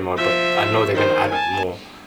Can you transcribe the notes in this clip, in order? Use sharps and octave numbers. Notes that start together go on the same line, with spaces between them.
F3 E5
D#3 C5
G#5 A5